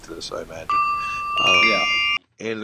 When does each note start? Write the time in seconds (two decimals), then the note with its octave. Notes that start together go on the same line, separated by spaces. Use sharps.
0.70 D6
1.38 F7
1.47 D#7
1.54 D7
1.63 C7